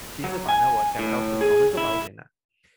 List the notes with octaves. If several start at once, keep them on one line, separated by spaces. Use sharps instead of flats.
F#3
G#5
A2
G#4
E4